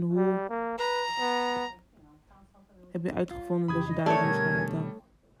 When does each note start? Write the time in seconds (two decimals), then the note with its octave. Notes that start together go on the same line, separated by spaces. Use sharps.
0.17 G3
0.50 A#3
0.78 B4 A#5
1.20 B3
3.31 F4
3.68 F2 C#3 E3 G4 B5 D#6 G#6
3.87 D#5
4.06 A3 C#4 A#4 C#5 D5 E5 G#5 G#6
4.24 B2 D3 G3